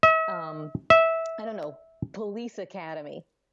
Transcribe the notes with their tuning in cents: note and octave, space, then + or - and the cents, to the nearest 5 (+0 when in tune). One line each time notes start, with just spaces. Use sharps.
E5 -40
E5 -10